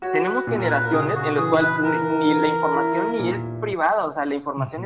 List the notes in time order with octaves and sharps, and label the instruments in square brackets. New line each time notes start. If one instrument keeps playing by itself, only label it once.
[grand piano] F#4 [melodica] C#5
[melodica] B4
[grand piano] A#2
[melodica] A#4
B4
A#4
[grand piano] C#3 [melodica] G#4
[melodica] G#4
F#4
[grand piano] E3 [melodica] G#4
[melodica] B4
[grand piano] E3 [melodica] A#4
[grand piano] E3
E4
A#2